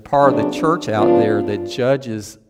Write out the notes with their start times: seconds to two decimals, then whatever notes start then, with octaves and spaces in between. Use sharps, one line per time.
0.22 F#2 C#3 F#3 B3 D4
0.95 C#3 F3 B3 D4 F4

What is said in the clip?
part of the church out there that judges